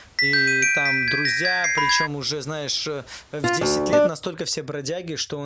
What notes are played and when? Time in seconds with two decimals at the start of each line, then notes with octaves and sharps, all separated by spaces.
0.19 B6
0.33 G6
0.47 D#7
0.62 D7
0.85 B6
1.08 G#6
1.25 A#6
1.45 G#6
1.64 C7
1.78 B5
1.89 G#6
3.44 F4
3.61 D2
3.93 D4